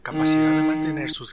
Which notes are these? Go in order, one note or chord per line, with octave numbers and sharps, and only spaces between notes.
D#3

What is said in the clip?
capacidad de mantener sus